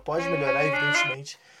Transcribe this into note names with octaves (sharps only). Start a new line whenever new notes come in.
C#4
C#4
D4
F4